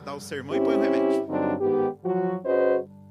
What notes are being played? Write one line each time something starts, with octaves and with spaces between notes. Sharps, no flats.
C4 C#4 E4 G4
G2 D3 F#3 C4 D4 D#4
G#2 D#3 B3 G4
F3 F#3 F#4
C#4 F#4 G#4 B4 C5 D#5